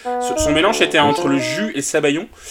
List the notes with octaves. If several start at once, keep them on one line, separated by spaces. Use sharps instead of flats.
B3
D#4
D2
A4
F3
D#4